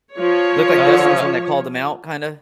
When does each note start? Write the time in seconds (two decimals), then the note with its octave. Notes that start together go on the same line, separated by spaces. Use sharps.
0.16 F3 C#5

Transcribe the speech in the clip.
Looked like Dustin's Uh, one that called him out, kind of.